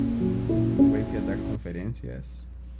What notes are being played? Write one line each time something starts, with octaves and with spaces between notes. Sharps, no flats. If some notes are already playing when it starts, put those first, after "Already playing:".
Already playing: A#2 C#4
F#3
E4
C#4